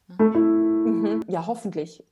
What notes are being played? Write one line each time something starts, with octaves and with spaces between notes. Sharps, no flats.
A3
E4